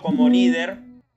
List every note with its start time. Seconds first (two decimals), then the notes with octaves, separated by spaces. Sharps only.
0.07 F#3
0.12 D4
0.17 B3